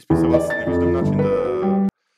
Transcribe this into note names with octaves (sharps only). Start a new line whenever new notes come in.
E2
D5
A6
F2
F3
G1
B4
F#4
G3